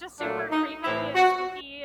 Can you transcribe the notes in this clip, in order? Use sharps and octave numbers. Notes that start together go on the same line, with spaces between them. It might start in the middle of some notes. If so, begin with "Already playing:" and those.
A#2 F#3 A3 D4
D#4
A2 E3 A3 C4 E4
F#4